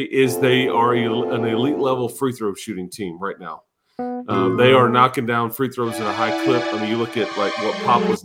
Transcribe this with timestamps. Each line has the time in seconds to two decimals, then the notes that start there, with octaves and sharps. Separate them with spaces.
0.23 G2 B2 C4 F4 A4
3.99 B3
4.30 A#2 C#4 F#4 G4 C6
4.53 A3 D#6
5.80 E4 D5 F#5 G#5
7.08 D5 D#5 G5 C6 C#6
7.68 F#3 G#3 G#4 A4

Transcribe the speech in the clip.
is they are an elite level free throw shooting team right now. Uh, they are knocking down free throws at a high clip. I mean, you look at like what Pop was